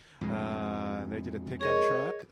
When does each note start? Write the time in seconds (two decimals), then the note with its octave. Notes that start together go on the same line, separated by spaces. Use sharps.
0.21 F2 B2 G#3
1.61 G#4 A#4 C#5 D#5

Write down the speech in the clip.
Uh, they did a pickup truck.